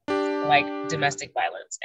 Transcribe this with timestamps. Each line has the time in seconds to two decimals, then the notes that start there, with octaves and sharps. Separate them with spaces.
0.08 D4 G4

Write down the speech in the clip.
like domestic violence.